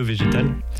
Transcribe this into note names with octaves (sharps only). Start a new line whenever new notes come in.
D3 G3 A#3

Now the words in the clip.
au végétal,